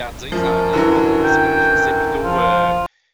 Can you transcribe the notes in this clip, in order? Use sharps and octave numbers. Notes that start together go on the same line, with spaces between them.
F#2 F3
D3 E3 F#3
G5
F3 F4